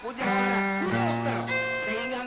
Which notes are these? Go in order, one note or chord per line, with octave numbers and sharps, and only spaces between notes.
G3
A#2
C5